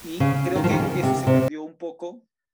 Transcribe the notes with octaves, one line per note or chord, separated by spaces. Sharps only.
C#3
D#3
F3
D#2 D#3
C#3
C3
C3